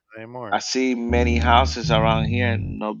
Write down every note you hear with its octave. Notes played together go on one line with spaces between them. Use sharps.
D#2 A3 C#4
G1 C#2 D#3
G2
F1